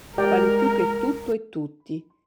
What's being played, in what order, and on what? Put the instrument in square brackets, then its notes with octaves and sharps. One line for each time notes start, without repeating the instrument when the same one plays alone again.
[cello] G#3 [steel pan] G4 D5 G5 [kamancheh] A#4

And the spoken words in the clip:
vale più che tutto e tutti,